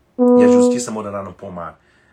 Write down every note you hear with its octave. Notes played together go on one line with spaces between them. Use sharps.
B3